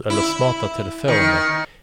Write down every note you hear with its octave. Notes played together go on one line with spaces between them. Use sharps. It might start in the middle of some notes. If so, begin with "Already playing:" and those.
E4
D#3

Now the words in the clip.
eller smarta telefoner